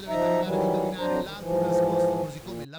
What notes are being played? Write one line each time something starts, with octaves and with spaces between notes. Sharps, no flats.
F3 D#4 E5 A#5
D#3 E3 F#3 G3
F2 F#3 D4 C5 A#5
D#3
G#2 E3 F3
A#2